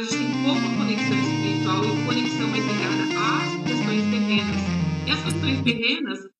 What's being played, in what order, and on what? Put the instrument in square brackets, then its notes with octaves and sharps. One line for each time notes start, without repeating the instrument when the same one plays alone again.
[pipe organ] C3 [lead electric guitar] D4
[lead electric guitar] C4
A#3
G#3
[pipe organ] A#2 D3 [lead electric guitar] C4
[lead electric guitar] C4
D#4
D#4
D4
D#4
[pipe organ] C3 D#3 [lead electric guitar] D#4
[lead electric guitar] D4
C4
G#3
F4
D#4
[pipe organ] D3 F3 [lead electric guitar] F4
[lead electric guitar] D#4
F4
[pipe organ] D3 F3
[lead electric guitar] D#4
G#3
[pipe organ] G#2
[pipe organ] F2 [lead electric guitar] G#3
[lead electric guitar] G3
F3
D#3
[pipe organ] G2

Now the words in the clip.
gente tem pouca conexão espiritual e conexão mais ligada às questões terrenas. E as questões terrenas,